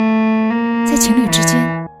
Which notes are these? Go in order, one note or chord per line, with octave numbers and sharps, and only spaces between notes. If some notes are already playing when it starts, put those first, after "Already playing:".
Already playing: A3
A#3
E3